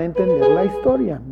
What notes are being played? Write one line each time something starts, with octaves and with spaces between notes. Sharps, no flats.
B4
B4
G#4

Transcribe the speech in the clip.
a entender la historia.